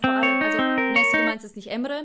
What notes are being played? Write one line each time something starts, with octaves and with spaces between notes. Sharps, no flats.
C4
C#5
D#4
C4
A#4
C#5
D#4